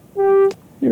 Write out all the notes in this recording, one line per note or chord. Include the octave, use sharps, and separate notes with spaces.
G4